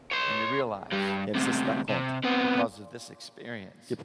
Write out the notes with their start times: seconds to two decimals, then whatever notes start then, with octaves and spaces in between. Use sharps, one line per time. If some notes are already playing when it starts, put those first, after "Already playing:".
0.12 C#5 C6
0.92 G2 G3
1.35 D2 C3
1.89 C3
2.24 C3 B3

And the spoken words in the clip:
And you realize E aí você se dá conta because of this experience, que por